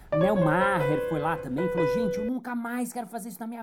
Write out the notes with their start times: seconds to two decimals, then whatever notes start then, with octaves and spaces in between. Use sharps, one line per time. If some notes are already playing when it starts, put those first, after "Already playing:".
0.12 D5
0.21 C#5
0.36 C#5
0.41 C5
0.61 C5
0.80 B4
1.58 B4
1.77 B4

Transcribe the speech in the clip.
Mel Maher foi lá também falou: gente, eu nunca mais quero fazer isso na minha